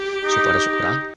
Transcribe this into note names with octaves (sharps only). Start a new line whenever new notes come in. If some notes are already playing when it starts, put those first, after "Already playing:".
Already playing: G4
D#4